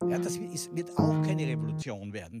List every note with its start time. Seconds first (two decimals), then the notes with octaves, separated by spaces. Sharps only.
0.01 F3
0.99 D#3